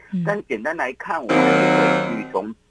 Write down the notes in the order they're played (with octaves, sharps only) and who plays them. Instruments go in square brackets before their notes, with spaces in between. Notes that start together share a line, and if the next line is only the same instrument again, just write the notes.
[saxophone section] D#2 D#3 F#3 A#3 C4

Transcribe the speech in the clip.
但简单来看，我们还是可以去从